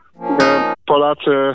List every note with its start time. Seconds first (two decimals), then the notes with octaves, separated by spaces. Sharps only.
0.16 F3 A#3 C#4
0.40 D#4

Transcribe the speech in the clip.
e, Polacy,